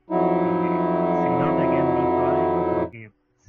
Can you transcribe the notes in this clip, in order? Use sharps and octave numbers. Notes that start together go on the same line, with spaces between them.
F2 F#3 D#4 E4